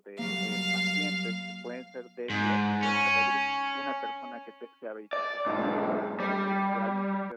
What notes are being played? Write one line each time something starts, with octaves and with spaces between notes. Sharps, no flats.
F#3 G3 A#3 F5
G#2
C#4
D5
B1 G#2
G3